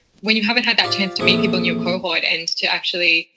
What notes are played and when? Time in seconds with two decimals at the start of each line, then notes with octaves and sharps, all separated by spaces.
0.84 F4 G4 C5 D5
1.19 A#1 F2 E3 E4 G#4 B4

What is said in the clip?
when you haven't had that chance to meet people in your cohort and to actually